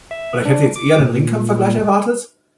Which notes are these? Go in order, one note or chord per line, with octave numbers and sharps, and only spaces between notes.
E5
D4
D6
A#2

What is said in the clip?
oder ich hätte jetzt eher einen Ringkampfvergleich erwartet.